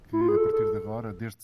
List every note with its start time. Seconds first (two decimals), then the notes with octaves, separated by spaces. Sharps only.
0.13 E4
0.21 F4
0.29 G#4
0.37 A4
0.53 A4